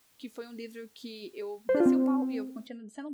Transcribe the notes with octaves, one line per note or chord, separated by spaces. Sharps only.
C5
D4
F4
C4